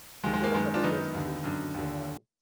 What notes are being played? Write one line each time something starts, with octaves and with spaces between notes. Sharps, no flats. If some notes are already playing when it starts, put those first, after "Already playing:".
D#2 D#3 G#3
G#3
A#3
F#2 D#3 G#3 B3
D4 F4
F#2 D#3 B3 D#4
D#2 D3
F#2 D3
D#2 D3